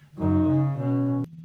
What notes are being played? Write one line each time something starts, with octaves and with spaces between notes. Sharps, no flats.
F#2 D#4
C#3
B2 C#4